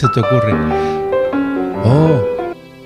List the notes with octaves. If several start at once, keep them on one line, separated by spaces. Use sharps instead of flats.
E6
D5
D#2
G4
C5
C#4
F#3
G2
E1
B4
F4